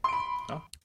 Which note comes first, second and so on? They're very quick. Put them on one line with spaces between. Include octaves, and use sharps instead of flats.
C6 D7 B5